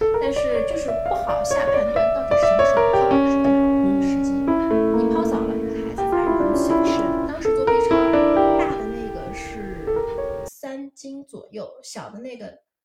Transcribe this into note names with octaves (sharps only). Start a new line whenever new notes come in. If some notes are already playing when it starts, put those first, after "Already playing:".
A4
A#4
C#5
D5
C#5
D5
E5
F5
D5
C#5
C#5
D5
E5
D5
E5
C#5
A#4
G4
C#4
C#4
E4
A3
A#3
G4
F4
E4
D4
C#4
E4
E4
A4
A#4
E4
D4
G4
A4
A#4
C#5